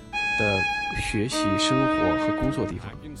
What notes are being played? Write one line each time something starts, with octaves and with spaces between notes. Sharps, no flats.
G#5
D#4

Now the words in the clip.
的学习、生活和工作地方